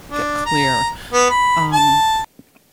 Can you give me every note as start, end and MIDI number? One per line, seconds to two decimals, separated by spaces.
0.10 0.44 62
0.46 0.89 82
1.13 1.25 59
1.30 1.65 83
1.73 2.22 81